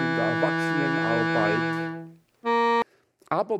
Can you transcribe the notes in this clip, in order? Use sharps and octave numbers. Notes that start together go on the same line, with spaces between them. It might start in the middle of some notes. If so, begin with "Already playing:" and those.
Already playing: E3
A#3